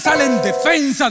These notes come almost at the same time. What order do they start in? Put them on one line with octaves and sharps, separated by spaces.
F#5 B4 E5 C5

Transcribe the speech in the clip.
sale en defensa